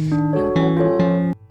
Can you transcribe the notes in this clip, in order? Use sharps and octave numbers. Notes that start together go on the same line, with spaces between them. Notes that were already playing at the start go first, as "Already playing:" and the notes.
Already playing: D#3
D4
F#4 A4 C#5
E3 C#4
F4 A4 C#5
F3 C#4